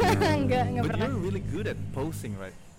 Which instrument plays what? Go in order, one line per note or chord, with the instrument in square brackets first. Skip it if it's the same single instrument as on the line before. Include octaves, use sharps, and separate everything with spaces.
[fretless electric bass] G#1 G2